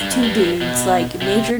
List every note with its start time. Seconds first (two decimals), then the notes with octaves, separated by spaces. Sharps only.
0.01 G2
0.12 F2
0.23 G2
0.61 B2
1.22 C3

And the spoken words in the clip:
two dudes, like major